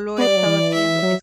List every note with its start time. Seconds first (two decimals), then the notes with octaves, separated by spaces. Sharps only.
0.18 B3 D5
0.27 G3
0.37 F#3
0.46 E3
0.74 E5
1.02 F#3